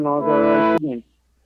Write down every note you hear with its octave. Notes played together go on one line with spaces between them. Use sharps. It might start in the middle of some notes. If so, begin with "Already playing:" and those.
A3 E4 B4